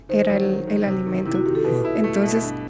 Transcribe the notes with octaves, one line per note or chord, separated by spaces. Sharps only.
D#3 C5
F#3
D#3
D#3
C3
D#3
C3 E4
F#4
D#3 G4
A4
B2 B4
E4
A3
B2
G2